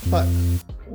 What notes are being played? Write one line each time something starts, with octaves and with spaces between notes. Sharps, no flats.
F2